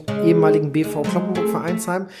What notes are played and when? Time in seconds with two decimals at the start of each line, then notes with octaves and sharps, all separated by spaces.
0.08 C#3 G#3
0.84 D2 G#3
1.04 F#3 G#3 C5
1.35 A3 C4 G#4
1.68 A3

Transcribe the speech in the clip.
ehemaligen BV Kloppenburg Vereinsheim.